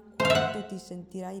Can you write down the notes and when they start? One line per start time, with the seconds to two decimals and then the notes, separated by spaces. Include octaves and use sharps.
0.20 C5
0.25 F5
0.30 E5
0.35 F#5